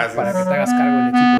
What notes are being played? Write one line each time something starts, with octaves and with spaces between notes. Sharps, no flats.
G3
F#3
F#3
G3
B3
B3